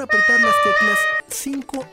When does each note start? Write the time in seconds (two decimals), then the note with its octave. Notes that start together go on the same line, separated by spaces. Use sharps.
0.10 D#5
0.43 D5
0.76 D#5